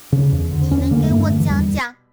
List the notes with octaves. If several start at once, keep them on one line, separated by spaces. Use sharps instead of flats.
C#3
E2
D3
E2 C#4
D3 A#3
A3
G2 A#3
A3
D3
E3
E2 G3